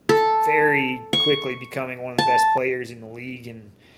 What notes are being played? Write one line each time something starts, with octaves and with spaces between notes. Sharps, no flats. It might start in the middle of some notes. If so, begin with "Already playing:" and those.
A4
C#6
A5